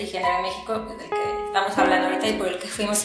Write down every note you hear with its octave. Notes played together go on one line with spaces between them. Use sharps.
B5 C6
G#4
C#4 D#4 C5 F#5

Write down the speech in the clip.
y género en México, del que estamos hablando ahorita y por el que fuimos